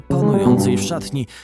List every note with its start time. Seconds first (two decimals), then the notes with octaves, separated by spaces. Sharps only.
0.10 C#3
0.22 G#3
0.34 G3
0.46 B2
0.57 G2